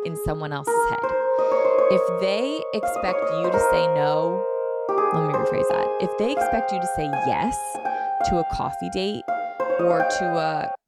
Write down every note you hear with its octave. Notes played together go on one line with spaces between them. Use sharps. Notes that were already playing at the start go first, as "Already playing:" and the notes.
Already playing: G#4
A#4
C5
D#5
C#5
C5
C#5
F5
D#5
C#5
D#5
C5
A#4
G4
G#4
C5
G#5
F5 G5
G#5
G#5
G5
F5
F5
C5
C#5
D#5
F5
G5